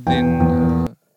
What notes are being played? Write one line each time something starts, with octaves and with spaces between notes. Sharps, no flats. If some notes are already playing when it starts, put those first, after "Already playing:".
E2 G5
E2